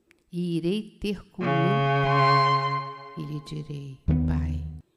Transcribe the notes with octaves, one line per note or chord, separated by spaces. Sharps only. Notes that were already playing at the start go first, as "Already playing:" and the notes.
C#3
C6
D#2 D#3 G#3 B3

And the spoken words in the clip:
e irei ter com meu pai, e lhe direi: Pai,